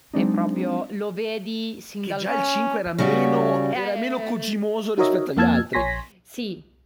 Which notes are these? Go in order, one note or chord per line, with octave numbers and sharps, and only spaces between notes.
F#3 G#3 C4 D4 D#4
C#4
C#3 G3 F#4 C#5
D#4 F#4 A#4 C#5 D#5 E5
F2 A#3 F5 A5 E6 G#6
A#1 C#5 G#5 C6 A#6 B6